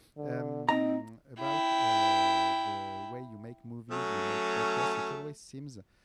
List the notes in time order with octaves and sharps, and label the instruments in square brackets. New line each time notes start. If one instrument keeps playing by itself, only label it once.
[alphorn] D3
[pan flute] C4 [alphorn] D#4 [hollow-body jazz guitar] A#5
[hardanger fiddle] E4 G5
[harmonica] F#3 A3 C#4